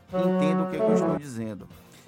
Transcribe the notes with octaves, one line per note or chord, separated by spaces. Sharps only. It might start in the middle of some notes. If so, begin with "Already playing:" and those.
F#3
A3
F#3
E3